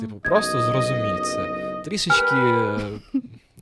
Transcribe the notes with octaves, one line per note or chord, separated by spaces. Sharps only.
F#1 B1 D#5 G#6
G4 A#4 B4 G#5 F6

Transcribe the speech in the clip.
Типу, просто зрозумій це. Трішечки.